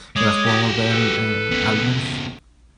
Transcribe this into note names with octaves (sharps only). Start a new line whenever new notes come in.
G#3 C#5 D6 D#6
F#4 G4
A4 B4
C#3 B3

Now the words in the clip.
que las podemos ver en eh, álbums.